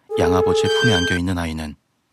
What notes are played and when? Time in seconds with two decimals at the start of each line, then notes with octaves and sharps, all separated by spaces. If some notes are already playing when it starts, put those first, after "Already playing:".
0.11 G#4 A4
0.65 G6